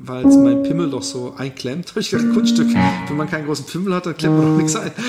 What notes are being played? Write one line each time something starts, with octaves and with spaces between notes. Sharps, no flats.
C#4
A#3 D4
B1 F#2
D#3